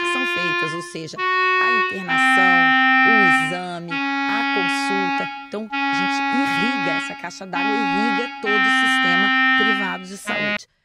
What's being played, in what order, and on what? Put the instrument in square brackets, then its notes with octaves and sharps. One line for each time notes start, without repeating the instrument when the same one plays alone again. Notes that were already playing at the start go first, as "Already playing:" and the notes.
Already playing: [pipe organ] F4
F#4
C4
C#4
C#4
C#4
C4
G#3